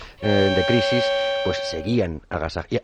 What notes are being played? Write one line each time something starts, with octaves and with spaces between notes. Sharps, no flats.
C#5 G5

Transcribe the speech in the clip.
eh, de crisis, pues seguían agasajando.